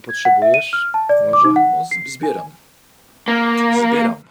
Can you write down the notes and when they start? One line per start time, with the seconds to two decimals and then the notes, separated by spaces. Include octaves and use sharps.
0.09 G#6
0.25 F#5
0.42 E5
0.54 D#7
0.73 F6
0.94 A5
1.09 D5
1.33 D6
1.45 D#4
1.56 F#5
1.91 C7
2.23 G#5
3.28 A#3